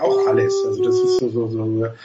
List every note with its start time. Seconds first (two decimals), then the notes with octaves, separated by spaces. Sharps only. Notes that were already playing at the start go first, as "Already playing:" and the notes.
0.05 G4
0.77 F#4